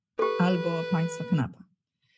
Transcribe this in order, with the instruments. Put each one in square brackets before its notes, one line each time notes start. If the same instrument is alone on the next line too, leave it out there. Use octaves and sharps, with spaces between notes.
[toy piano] G4 A4 [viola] B4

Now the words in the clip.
albo Państwa kanapa.